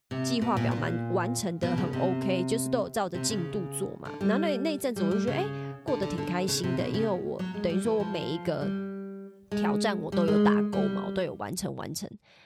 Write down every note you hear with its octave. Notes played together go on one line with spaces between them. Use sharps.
C3
B2
A#2
A#2
B2
C#3
C3
C3
C#3
D3
G3
G3
G3
C#3
D3
D3
D3
C#3
C3
B2
C#3
F#3
G#3
G3
E3
F3
G3
G#3
G3
G#3
G3